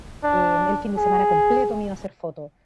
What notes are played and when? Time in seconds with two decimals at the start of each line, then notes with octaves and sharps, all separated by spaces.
0.24 D4
0.97 G#4